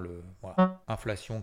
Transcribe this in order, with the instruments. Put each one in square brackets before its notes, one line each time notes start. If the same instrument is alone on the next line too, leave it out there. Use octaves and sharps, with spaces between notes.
[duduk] F#3